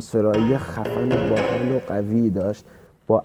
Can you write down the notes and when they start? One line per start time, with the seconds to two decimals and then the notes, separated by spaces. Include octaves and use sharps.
0.34 D#3 D#4
0.85 A#1
1.11 A1 F2 C#3
1.37 C4 C#4 F#4 B4 C#5 D5